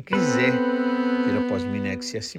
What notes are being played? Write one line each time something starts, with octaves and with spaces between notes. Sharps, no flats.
B3 C4 A4 B4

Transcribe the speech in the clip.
quiser vir após mim, negue-se a si